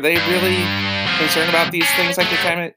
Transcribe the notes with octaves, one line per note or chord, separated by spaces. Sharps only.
G2
C2 F3
C#4 D4
F#3 A3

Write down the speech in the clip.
they really concerned about these things like the time